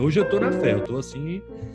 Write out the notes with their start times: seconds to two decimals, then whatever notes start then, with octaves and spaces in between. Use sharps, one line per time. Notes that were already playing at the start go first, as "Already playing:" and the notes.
0.21 C5
0.41 F#3
0.62 D4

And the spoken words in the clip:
Hoje eu tô na fé, eu tô assim,